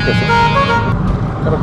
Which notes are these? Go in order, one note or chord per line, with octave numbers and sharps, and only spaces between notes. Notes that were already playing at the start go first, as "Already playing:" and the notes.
Already playing: G#3
A#4
C#5
A#4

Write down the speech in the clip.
que sí creo